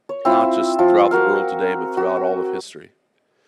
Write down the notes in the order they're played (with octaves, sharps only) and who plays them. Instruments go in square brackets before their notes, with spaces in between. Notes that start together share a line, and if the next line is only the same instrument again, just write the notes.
[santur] C#5
C4 E4 F4
F3 F4
F#4 A#4 F5
F#4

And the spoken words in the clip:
not just throughout the world today, but throughout all of history,